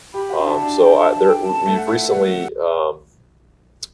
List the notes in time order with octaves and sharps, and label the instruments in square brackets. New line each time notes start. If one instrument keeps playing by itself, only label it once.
[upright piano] G4 [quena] B5
[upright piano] F#4
D4
[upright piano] E4 [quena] A5
[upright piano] D4
[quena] G5
A5
A5
G5
A5
[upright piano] A3
[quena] F#5
[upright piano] E4
[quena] F#5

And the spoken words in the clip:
Um, so I, there we- we've recently um,